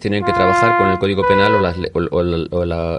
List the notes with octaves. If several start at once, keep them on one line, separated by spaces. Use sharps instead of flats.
F4
B4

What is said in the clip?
tienen que trabajar con el Código Penal o, el